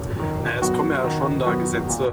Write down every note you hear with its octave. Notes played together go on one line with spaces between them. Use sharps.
D#3
F#3 B3 F#4
D#3
F#3 B3 F#4
A#2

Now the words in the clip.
Naja, es kommen ja schon da Gesetze.